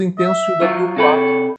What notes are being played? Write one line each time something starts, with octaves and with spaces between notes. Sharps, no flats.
E5
F#3 F4
C3 A4 C#5 B5